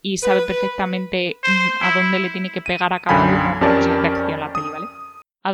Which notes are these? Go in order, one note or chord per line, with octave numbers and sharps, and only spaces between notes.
B4
C5
E4
D#7
B1 F#2 D3 G5 G#5 B5
F2 C#4 G4 A#4 D5 A5
D#6